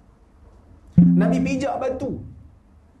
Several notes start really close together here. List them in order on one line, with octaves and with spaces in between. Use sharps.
F3 C#4 C4